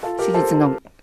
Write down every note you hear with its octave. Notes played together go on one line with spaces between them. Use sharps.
F4 A4
G4 A#4
A4 C5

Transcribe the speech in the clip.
史実の